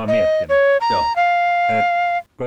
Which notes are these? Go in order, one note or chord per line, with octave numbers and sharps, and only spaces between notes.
D#5
C#5
A#5
F5